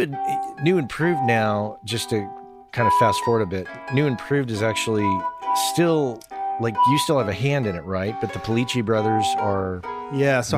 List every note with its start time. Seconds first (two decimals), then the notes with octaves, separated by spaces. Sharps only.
0.12 C#4 G4
0.58 G#5
1.01 B3 G4 A#5
1.89 B3 G4
2.77 B3 E4 G#4 G#5
3.22 A#5
3.65 A#3 C#4 E4 G#5
3.88 G#5
4.53 A#3 C#4 E4
4.98 B4
5.19 B4
5.42 C#4 E4 G4 B4
5.86 A#4
6.31 B3 D#4 G4
6.75 B4
7.19 C#4 G#4 E5
7.63 E5
8.07 C#4 G4
8.29 C#5
8.51 B4
8.94 B3 E4 G4
9.38 A#4
9.83 B3 E4 A#4
9.88 G#4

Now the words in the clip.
had new improved now, just to kind of fast forward a bit. New improved is actually still like you still have a hand in it, right? But the Polici brothers are Yeah. So